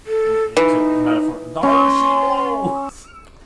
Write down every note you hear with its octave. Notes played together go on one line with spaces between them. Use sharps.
A4
E3 D#4
C#4 C6